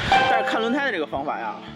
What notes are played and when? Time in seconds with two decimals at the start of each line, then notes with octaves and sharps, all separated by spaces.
0.12 C5 G5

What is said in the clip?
但是看轮胎的这个方法呀，